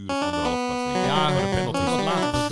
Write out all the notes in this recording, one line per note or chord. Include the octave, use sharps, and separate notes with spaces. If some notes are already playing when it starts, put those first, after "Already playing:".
C#4
D4
D4
B3
F#3
G3
F#3
F#3
G3
F#3
C#4
B3
G3
F#3
E4
D4
D4